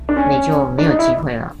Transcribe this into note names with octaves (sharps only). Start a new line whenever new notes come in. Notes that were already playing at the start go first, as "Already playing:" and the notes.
D4
C#4
D4
D#4
E4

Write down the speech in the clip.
你就没有机会了。